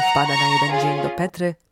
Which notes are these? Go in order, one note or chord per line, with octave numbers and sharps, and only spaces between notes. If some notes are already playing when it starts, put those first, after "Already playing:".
Already playing: F#5 A#5
A#5 C#6
C#4 F4 G#4